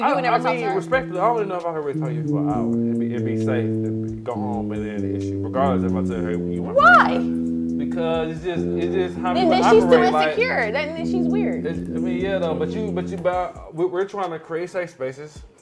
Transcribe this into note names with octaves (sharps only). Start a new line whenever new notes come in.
E3
D#3
D3
A#2
A2
G#2
G2
F#2
F2
E2
F2
E2
F2
E2
F2
E2
F2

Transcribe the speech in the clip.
You I, would never I talk mean, to her. respectfully, I don't even know if I could really talk to you for an hour. It'd be, it'd be safe to go home and then issue, regardless if I tell her you my Why? friend. because it's just it's just how Then, then she's still operate. like- insecure. then, then she's weird. I mean, yeah, though, but you, but you, but we're trying to create safe spaces,